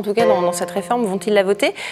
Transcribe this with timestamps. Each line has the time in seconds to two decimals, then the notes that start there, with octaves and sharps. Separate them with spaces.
0.19 F3 C5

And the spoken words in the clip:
tout cas, dans, dans cette réforme. Vont-ils la voter?